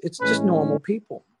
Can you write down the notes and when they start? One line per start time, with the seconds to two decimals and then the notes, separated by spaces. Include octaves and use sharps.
0.20 A2 E3 G#3 C#4 B4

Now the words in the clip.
It's just normal people